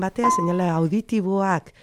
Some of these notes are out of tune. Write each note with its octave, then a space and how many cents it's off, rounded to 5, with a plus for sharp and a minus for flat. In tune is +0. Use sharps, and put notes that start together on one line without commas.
C6 -35